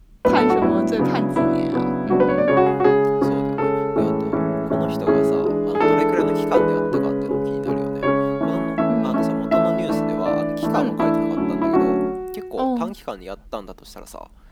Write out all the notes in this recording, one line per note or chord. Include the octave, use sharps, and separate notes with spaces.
A2 F#3 B3 D4 B4
A4
F#4
A2 F#3 B3 D4 E4
C#3 F#3 B3 D4
C#3 F#3 B3 D4 E4
C#3 F#3 B3 D4
C#3 F#3 B3 D4 F#4
B4
C#5
D5
C#3 G#3 C#4 C#5
F#4
G#4
F#4
C#3 G#3 C#4 G#4
C#3 G#3 C#4
C#3 G#3 C#4 A4
A2 E3 G#3 C#4
A2 E3 G#3 C#4
A2 E3 G#3 C#4
A2 E3 G#3 C#4 G#4
E3 G#3 D4
G#4
E3 G#3 D4 A4
E3 G#3 D4
E3 G#3 D4 B4
C#3 G#3 C#4
C#3 G#3 C#4
C#3 G#3 C#4
C#3 G#3 C#4 C#5
E3 A3 C#4
E3 A3 C#4 E5
E3 A3 C#4
E3 A3 C#4 E5
E3 A3 D4
E3 A3 D4 D5
E3 A3 D4
E3 A3 D4 E4
D3 F#3 A3 C#4
E4
D3 F#3 A3 C#4 F#4